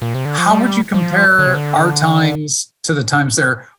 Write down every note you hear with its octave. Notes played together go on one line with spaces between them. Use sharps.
A#2
C3
D3
F3
G3
F3
D3
C3
D3